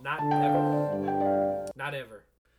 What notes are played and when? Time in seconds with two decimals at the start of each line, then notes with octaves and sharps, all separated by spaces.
0.19 D3 A5
0.31 G5
0.42 F5
0.54 C5
0.72 D5
0.90 G2
1.08 G5
1.20 D5
1.26 F5